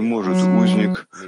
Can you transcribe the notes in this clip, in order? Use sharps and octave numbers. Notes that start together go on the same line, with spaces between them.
F#3